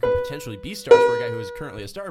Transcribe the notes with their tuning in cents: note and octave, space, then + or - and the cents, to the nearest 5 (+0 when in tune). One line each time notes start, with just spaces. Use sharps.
B4 -5
B4 -45